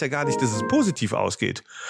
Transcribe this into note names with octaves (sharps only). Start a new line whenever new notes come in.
C2 C3 D#3 G#3 A#4
A#1 G#2 F3 A#3 C5